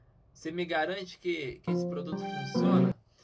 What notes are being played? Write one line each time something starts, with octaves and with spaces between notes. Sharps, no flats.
F3
G3 G5
C3 F3 F#3 A#3 B4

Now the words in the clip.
Você me garante que, que esse produto funciona?